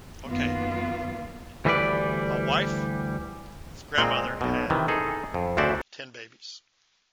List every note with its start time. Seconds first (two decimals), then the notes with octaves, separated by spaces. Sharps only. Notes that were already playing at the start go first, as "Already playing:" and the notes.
0.25 F#2 D#3 A#3 B3 F4
1.65 D2 E3 G3 F4 B4 D5
3.98 A#2 G#3 C4 D#5 A#5
4.41 B1 B2
4.70 C3 D#3 E3
4.88 D#4 G#4 A4
5.34 F2
5.57 D2 C#3 F#4 C5 D5 E5